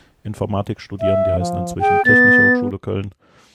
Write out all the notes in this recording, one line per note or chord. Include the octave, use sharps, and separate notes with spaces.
E5
F3
G#4 G5
B3 A6